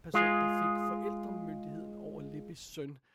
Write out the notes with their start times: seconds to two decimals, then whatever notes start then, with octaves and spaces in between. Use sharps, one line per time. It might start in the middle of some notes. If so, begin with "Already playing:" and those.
0.14 G#3 F4 G#4